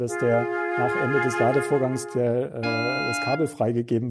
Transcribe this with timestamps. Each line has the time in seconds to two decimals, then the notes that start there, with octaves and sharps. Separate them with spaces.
0.06 F4 G#4
2.63 D4 E4 F5 G#5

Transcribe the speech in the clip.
dass der nach Ende des Ladevorgangs der, äh, das Kabel freigegeben